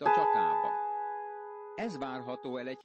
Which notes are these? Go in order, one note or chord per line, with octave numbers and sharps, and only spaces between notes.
G#4 B4 A5